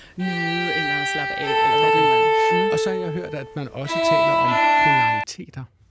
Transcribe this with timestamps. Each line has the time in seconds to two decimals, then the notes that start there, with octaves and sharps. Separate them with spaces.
0.21 G4
1.43 A4
3.86 E4
4.46 D4